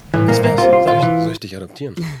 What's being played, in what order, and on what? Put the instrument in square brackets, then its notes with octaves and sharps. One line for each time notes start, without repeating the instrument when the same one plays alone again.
[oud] A2 [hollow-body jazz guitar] E3
[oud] A#2 [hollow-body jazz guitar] A#3
[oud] A#2 [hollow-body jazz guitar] A#3
[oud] C3 [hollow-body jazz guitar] F4
[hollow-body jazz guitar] F4
F4
E3